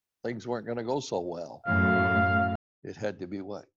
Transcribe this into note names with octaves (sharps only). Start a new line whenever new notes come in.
F#2 A2 F5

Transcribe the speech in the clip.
things weren't going to go so well. It had to be what?